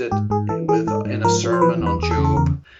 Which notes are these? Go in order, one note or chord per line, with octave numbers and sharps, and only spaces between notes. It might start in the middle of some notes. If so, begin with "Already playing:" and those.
G#2 G4
G#2 G#4
E3 A4
E3 G#4
G#2 A4
G#2
F3 A#4
F3
C5
E3 B4
E2
B4
E2 G#4
A4
C#3
A4
E2 A#4